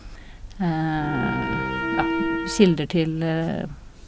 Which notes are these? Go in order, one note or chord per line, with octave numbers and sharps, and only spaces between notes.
C2 A#4
E4